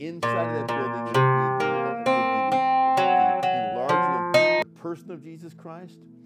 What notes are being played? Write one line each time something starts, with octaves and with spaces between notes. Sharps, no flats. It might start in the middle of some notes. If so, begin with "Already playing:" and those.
A#2
A#2
C3
A#3
C4
C4
F#3
F#3
F3
D#4